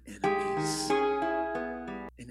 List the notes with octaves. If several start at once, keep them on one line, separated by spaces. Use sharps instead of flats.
G#3 G4
D#3
C#4 G#4
E4
B3
G3